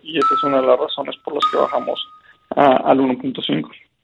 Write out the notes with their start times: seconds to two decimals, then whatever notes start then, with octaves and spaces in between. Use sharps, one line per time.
0.22 E6
1.42 D#6